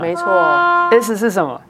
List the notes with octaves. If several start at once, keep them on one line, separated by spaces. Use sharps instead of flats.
F4